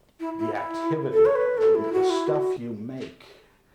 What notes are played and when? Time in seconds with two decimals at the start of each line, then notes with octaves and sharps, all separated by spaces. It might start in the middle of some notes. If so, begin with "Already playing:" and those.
0.20 E4
0.39 E4
0.55 E4
1.13 A4
1.25 C#5
1.35 B4
1.58 A4
1.75 E4
1.93 F#4
2.10 E4
2.27 F#4